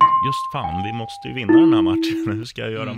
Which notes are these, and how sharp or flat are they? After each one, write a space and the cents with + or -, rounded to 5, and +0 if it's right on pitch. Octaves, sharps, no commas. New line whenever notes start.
C6 +15
G5 +40
E4 -15